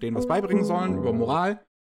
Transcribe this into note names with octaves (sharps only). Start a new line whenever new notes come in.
B3
G#3
F#2